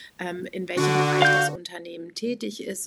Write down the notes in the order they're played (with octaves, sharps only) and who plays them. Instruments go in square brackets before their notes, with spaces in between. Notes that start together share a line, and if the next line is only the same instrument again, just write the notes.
[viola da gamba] D3 D4 [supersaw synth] F#4
[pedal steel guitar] F5 G6